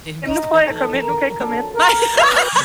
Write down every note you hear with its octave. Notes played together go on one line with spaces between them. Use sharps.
D#4
A1 A2 F#3 A4
A#4
F2 D3 F#3 A4
A#4
E2 B2 F#3 B4